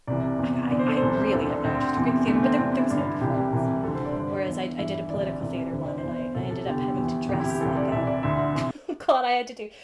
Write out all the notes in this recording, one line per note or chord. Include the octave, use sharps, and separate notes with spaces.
C2 C3 E3 D5
E2 C3 E3
E2 D3 D5
C5
A4
C5
C2 C3 E3
C5
D2 D3 A4
D4
D2 D3 C4
E2 C3 E3
E2 D3 A3
C4
E2 C3 E3 D4
E4
G2 D3 D4
E4
C2 C3 E3 G4
C2 C3 E3
D2 D3 A4
C5
D5
G2 D3
E2 E3
G2 E3 E5
D2 C3 E3 D5
C2 C3 E3
D2 D3 C5
D5
C5
E2 E3
C2 C3 E3 A4
A4
E2 D3 G4
E2
E3
D2 C3 E3 G4
E4
G4
D2 C3 E3 A4
D5
C2 C3 E3 E5
D5
D2 D3 E5
C3 E3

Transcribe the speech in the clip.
I, I, I really have no interest in Greek theater, but there, there was no performance. Mm. Whereas I, I did a political theater one and I, I ended up having to dress like a. God, I had to do.